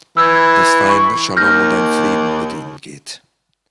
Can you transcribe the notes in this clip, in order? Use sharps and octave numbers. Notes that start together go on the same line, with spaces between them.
E3 E6 G6 G#6
C#6
D#2 F6 G6 A#6